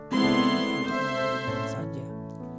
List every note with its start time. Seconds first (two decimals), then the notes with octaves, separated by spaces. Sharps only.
0.12 G#3 B3 C4 E4 C6
0.85 C5 E5